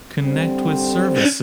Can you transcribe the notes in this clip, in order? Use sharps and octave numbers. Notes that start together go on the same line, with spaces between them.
D3 G3 C4